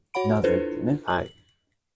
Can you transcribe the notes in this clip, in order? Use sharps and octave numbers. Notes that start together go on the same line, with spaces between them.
F#4 C#5 F#5 B5 D7
D4 E4 F4 A4 B4 C5
F#7